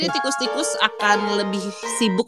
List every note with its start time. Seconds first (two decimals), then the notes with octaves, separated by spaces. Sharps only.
0.08 F5 G#5 C#6
0.44 A4 A#4 D5
0.99 B4 C5 G#5 C6
1.13 A4 A#4 D#5
1.27 D#5
1.83 A#4 C5 B5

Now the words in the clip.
nih tikus-tikus akan lebih sibuk